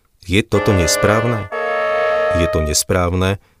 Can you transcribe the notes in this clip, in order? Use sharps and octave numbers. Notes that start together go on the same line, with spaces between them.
G#2 D4 D5
A#3 A4 C#5 D#5